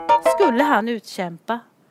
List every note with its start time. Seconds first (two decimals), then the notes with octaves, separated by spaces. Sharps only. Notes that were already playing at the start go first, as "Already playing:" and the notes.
Already playing: E3
0.09 A#4 D5
0.25 A#3 C5 E5
0.42 A#4 D5
0.59 G3 A#4 D5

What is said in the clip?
skulle han utkämpa.